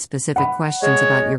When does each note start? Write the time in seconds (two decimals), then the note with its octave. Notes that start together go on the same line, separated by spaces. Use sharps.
0.36 F#5 B5
0.83 G#3 C#5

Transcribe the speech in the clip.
specific questions about your